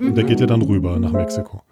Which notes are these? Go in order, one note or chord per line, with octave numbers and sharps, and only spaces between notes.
A#3 F#4
G3 G#3 B3 D#4 E4 F#4
D#3 G#3 C4 C#4
A#3
A3 G#4 C5 E5